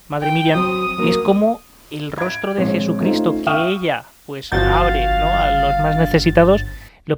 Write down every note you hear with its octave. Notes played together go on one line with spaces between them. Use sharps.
G5
F#3 C4 D#6
F#3 A#3
G#6 D7
A#1 G#3 C4 C#5
A3 C#4 D#4 F4 C5
E5 G5 C#6 D#6 F6 E7
G1 F3 F#4 F5 G6 A6